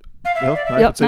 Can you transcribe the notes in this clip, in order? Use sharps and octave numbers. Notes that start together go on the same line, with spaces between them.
F5
E5
D5
E5